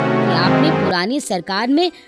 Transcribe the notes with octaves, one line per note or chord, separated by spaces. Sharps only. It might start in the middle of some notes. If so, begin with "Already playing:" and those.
Already playing: C3 D#3 A3 C#4 F#4
F#2 D#3 G#3 C4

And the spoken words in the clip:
कि आपने पुरानी सरकार में